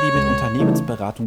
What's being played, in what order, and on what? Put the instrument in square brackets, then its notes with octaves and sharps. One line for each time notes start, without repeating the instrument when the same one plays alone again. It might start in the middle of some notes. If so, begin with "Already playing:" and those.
Already playing: [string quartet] C#5
[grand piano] C#2
C#3 E3 A3 D#4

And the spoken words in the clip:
die mit Unternehmensberatung